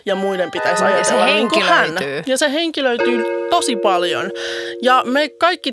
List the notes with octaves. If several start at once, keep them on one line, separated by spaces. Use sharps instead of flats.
G4
G#4 B4 D#5 A5
C6
F4 A#4 C#5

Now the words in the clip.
ja muiden pitäisi ajatella niin kuin hän. Ja se henkilöityy tosi paljon. Ja me kaikki